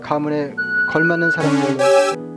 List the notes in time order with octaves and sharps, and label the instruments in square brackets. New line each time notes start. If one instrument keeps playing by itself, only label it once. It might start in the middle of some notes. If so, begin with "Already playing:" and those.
[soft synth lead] F#6
[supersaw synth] D3 C#4
[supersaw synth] G4 G#5 E6 [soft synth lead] C#5